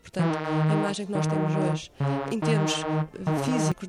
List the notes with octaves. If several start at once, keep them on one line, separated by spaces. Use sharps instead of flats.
E3
D#3
D#3
C#3
D#3
D#3
C#3
D#3